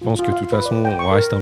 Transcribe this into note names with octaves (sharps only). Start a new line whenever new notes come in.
F4
F4
F5
B4
D5
G5
C#6
A#4